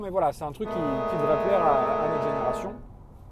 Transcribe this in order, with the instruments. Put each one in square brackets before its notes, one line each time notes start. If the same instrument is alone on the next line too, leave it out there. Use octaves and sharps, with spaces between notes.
[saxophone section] A#2 G#3 A3 B3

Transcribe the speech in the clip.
Mais voilà, c'est un truc qui, devrait plaire à, notre génération.